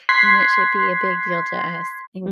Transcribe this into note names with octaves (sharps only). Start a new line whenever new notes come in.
C6 F#6 G#6 B6 C7